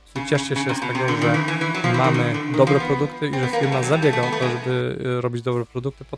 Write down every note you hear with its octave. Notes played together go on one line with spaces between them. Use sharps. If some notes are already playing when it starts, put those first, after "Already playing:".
C#3
C#3
C#3
C3
B2
C3
D3
D#3
E3
E3
E3
F#3
F3
E3
D#3
D3
D3
D#3
F3
B3
C4
B3
A#3
A3
G3
F#3
G3
A3
A3
B3
A3
G#3